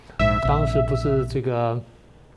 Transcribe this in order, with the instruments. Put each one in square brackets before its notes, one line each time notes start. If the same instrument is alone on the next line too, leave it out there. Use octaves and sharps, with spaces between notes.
[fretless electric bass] A#1 G#2 [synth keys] E5
[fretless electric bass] A#1 C3